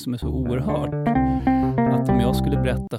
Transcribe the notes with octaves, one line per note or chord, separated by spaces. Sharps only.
D2
D2
D3
D3
A#3
C2 C4
C2
C4
C3
A#3
C3
C2 G3
C2
C3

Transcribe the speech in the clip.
som är så oerhört. Att om jag skulle berätta